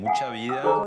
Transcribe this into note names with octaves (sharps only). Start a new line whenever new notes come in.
F5 F#5 G#5 D#6
G5 D#6 E6
D#4 G#4 A4 C5 G#5 A#5